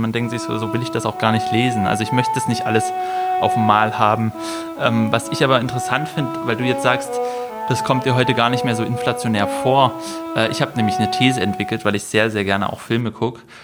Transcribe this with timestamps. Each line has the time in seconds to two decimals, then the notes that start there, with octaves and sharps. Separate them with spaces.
0.21 E4
1.13 F#4
2.04 A4
2.50 F#4
4.33 E4
4.79 C#4
5.24 E4
5.70 F#4
6.16 E4
6.62 C#4
7.08 B3
7.53 A3
8.45 B3
8.91 B3
9.36 C#4
9.82 E4
10.74 F#4